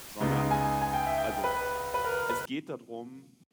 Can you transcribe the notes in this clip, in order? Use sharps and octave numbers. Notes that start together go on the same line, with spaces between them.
C#2 C#3 G#3 B3 D#4
G#5
G#5
G5
E5
G5
B4
B4
A#4
B4